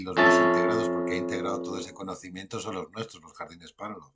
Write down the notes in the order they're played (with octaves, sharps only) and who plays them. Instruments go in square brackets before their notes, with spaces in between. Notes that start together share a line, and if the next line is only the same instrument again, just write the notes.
[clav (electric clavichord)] F2 C#4 E5 A5